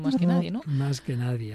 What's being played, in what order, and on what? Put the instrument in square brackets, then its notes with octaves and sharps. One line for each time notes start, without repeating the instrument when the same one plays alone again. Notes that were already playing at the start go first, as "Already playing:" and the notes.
[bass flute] C#4
C4
F3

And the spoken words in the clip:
más que nadie, ¿no? Más que nadie.